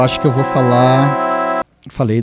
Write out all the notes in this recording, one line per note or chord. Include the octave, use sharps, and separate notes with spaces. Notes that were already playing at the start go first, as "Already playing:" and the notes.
Already playing: F#3 C4 E4
E5
E5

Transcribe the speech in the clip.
acho que eu vou falar. Falei